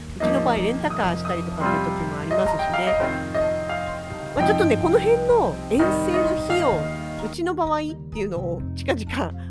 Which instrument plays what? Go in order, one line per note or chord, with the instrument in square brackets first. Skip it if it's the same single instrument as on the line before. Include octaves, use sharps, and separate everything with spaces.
[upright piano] F3 A#3 D#4 D#5
D#6
D#6
C3 G3 C4 F4 C6
D#5
A#5
G5
F5
D#5
D#3 C4 F4 C5
D#5
F5
F3 C4 D#4 G5
D#3 G3 D#4 D#5
D#5
F5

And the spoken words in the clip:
うちの場合レンタカーしたりとかっていう時もありますしね。まあ、ちょっとねこの辺の遠征の費用うちの場合っていうのを近々